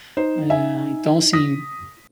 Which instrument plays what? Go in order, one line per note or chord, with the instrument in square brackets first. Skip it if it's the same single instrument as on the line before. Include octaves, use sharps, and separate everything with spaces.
[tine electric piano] D#4 [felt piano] C5
[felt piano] E5 G#5
D#6 A#6 B6